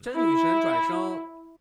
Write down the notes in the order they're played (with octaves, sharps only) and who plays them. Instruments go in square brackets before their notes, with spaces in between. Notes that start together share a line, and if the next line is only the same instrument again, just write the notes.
[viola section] E4